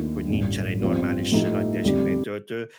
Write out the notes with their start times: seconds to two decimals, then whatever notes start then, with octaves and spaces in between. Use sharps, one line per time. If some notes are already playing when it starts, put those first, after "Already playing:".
Already playing: D#2 D#3 A3 D4 F4
0.29 A1 G2 D3
0.81 G1 G2 F3 C4
1.32 A2 F3 A3 D#4 G4
1.83 F2 D3 G3 D4 G4